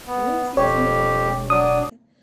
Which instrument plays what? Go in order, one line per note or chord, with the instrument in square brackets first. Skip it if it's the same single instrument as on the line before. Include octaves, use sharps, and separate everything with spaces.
[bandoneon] B3
[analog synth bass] E1 [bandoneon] F2 G4 [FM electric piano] C#5
[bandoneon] F#3 D4 [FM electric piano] D#6